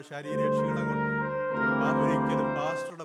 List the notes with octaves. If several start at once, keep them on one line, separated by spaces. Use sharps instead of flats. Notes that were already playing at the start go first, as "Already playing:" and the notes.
D2 D3 G3 C5
A#4
A#4
C5
D2 C3 E3 G3 A#3 A#4
C5
C5